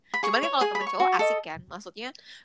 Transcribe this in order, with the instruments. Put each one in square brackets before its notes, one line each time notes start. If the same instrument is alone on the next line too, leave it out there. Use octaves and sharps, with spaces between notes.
[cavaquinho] B5
G#4 C#6
C#5
G#4 G#5
B5
C#5
C#6
F#4
A4 D#5